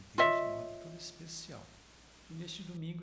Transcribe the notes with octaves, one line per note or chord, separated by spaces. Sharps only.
F4 C#5 D#5 E5